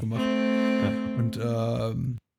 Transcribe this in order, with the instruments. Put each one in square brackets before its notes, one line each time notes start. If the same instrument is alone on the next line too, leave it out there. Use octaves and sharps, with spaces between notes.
[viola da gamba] A3 C4